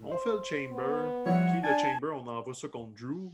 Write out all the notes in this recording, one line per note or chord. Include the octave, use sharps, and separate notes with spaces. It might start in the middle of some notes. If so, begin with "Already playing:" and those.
C5
B3
F3 G3 E4 C#5 F#5
D4 G#5 A5 A6